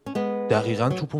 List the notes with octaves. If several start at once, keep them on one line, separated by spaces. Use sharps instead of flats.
C#4
G#3 B3
F#3